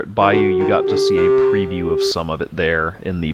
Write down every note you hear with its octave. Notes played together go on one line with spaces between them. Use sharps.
D#3
D3 F#4
D#3
G4
D3
C3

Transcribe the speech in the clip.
at bayou you got to see a preview of some of it there in the